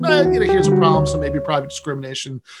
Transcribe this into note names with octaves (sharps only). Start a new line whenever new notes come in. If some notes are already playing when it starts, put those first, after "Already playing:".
Already playing: E3 B3
F#4
E4
D2 F#4
G4
D3 G3
F#4
D2 C#5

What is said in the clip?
But, you know, here's a problem. So maybe private discrimination